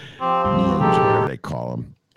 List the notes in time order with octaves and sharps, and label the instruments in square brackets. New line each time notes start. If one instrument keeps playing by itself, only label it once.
[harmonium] F3 G4 [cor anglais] C4
[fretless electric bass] A#1 F2 G3 [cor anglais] C4
[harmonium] B3 F#4
[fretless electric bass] C3 F3 A3 [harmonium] G#3 D#4 A4 [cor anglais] G4
[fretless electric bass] A2